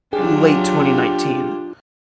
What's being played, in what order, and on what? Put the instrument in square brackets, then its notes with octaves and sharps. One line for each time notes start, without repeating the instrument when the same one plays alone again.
[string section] F#3 [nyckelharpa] D4 F4 [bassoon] G4 [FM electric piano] G#4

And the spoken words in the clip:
late 2019.